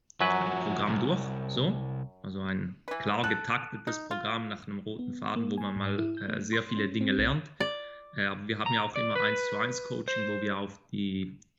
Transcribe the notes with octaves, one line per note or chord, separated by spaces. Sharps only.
F#2 F3 F#3 F#4 B4
C2
E3 B4
A4 F#6
D#4
F4
B3
A#3
G#5
G#2
E4
G6
A3
C6
C#4
C4
B1
D5
A#5
D5
B4
C5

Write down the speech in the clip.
ein Programm durch, so, also ein klar getaktetes Programm nach einem roten Faden, wo man mal äh, sehr viele Dinge lernt. Aber wir haben ja auch immer eins zu eins Coaching, wo wir auf die,